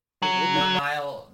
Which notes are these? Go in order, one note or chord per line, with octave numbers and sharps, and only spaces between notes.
F#3